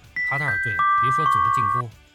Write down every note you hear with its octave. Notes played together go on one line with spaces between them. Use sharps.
B6
G6
D6
C#6